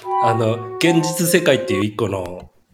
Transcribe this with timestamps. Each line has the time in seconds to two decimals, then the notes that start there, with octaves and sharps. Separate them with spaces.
0.05 F#4 G5 B5
0.45 F#4
0.85 C5 F#5 A5
1.24 C5
1.64 F#4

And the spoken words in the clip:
あの、現実世界っていう一個の